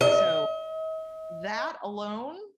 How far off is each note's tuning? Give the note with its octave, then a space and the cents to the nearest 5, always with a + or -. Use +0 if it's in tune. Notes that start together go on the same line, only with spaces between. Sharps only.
D#5 +45